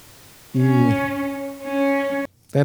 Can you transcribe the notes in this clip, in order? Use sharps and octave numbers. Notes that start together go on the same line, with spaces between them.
C#4
C#4